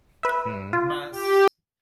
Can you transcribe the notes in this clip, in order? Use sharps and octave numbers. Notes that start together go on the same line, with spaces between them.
B4 E5
F4
G4